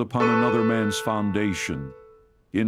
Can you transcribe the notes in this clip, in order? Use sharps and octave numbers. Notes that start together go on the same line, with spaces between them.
A4 B4 C#6 D#7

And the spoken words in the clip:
upon another man's foundation. In